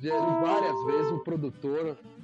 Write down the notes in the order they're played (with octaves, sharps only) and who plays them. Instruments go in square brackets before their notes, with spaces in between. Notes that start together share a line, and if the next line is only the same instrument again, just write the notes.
[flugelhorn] E4 [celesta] A#5
[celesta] G4 A#5 C6
[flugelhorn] A4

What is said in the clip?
de, várias vezes o produtor